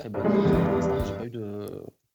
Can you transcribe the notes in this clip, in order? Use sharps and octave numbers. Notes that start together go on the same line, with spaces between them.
G2
G#3
G3
E2
G2